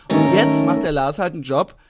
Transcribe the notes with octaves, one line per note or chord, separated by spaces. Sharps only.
D#3 A3 C#4 A#4 C#5